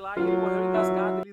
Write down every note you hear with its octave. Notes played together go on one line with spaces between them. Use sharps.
F#3 F4
E4